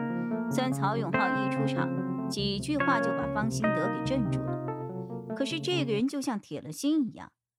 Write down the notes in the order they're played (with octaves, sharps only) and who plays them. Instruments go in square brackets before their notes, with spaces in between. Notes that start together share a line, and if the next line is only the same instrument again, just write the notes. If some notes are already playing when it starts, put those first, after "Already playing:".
Already playing: [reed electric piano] C#3 C4 D#4 [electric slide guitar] A#3 A#4
[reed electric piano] F3
A3
C#3
C#3
F#3
[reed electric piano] A3 [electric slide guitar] C4 C5
[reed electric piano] C#3
C#3
F3
F#3
A3
C#2
C3
[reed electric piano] F3 [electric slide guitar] C#4 C#5
[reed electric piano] A#3
C#2
C3
[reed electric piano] F#3 [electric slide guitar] D#4 D#5
[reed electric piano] A#3
C#2
C3
F4
A4
F#3
A#3
A3
C#3
C#3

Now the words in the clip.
虽然曹永浩一出场，几句话就把方兴德给镇住了，可是这个人就像铁了心一样，